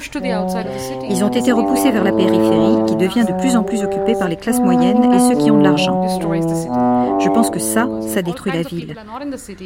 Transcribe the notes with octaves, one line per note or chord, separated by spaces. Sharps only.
F#3
C3
B2
G2
A2
F#3
G3
B3
B3
D3
F#3
E3
B2
G2
A2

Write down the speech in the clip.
Ils ont été repoussés vers la périphérie qui devient de plus en plus occupée par les classes moyennes et ceux qui ont de l'argent. Je pense que ça, ça détruit la ville.